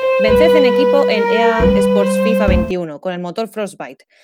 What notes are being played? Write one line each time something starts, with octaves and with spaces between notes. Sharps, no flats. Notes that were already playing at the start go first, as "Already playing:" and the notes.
Already playing: C5
G3 B4
B4
A#4
G3 B4
C5
A3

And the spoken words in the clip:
Venced en equipo en EA Sports FIFA 21 con el motor Frostbite,